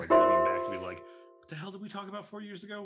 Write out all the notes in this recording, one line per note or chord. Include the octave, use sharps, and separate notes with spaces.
F4 G4 A#4 C5 E5 C6